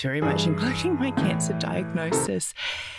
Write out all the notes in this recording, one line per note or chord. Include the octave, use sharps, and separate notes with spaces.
G2 E3 G#4
A2 E3
C3 D#3 A4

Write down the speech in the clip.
very much including my cancer diagnosis.